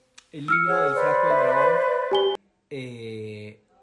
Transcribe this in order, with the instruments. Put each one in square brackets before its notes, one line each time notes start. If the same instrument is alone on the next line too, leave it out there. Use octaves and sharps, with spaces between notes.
[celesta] E6 F6 C#7
[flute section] G#4 C#5 F#5
B4 C5 D5
[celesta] E5
G4 G#5 G7